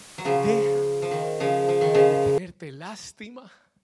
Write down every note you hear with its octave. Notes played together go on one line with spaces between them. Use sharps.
F#3
C#3 F3
F3
D#3
C#3 F3
F3
D#3
C#3 F3